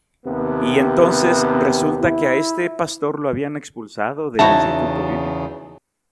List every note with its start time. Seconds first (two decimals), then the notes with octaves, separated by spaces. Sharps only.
0.25 D#2 C3 B3
2.02 E4
4.39 E2 C#3 D#4 E4 F#4 E5 A5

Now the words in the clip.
Y entonces resulta que a este pastor lo habían expulsado del instituto bíblico.